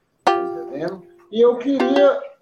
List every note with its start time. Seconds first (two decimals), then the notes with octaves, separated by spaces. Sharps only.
0.27 F4 G4
1.80 F4 G4
1.96 G4